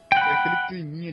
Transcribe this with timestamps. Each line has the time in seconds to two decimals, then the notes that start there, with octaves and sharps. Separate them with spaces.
0.12 G5
0.17 F#5
0.21 B5